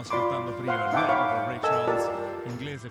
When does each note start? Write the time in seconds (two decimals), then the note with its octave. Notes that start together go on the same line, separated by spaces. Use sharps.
0.10 F4 D5 B5 C6 D6
0.67 C5 F5 F#5 C6
0.93 D#4 E5 F#5 G5 A5 D6
1.09 C#5 E5 F5 B5 C#6
1.63 A4 A#4 D#5 G#5 E6
1.87 F4 G4 A#4 D5 A5